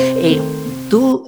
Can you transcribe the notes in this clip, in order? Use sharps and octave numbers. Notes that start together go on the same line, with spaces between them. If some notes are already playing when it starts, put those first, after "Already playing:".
Already playing: C3 C5
D#3 A3 C4
C3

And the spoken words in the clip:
Eh, tú...